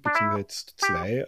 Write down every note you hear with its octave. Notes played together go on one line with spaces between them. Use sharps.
D4
E4
G4